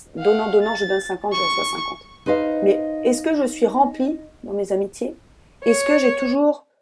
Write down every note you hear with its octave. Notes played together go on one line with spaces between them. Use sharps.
F5 F#5
A6
C#6
D#4 B4 C5 D#5 F5
C#5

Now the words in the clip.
donnant donnant je donne 50 je reçois 50. Mais est-ce que je suis remplie dans mes amitiés? Est-ce que j'ai toujours